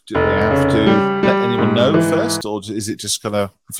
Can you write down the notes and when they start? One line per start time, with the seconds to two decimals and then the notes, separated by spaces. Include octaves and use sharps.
0.15 F1
0.51 C#3
0.86 G3
1.23 G3
1.58 G#2
1.94 E3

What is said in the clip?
Do they have to let anyone know first, or is it just kind of if